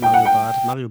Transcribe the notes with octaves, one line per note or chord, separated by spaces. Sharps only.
G5
F#5
G5